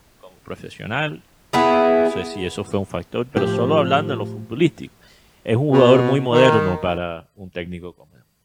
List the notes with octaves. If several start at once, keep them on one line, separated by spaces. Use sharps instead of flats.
B3 E4 G#4
A2 F3 G4
B2
D#3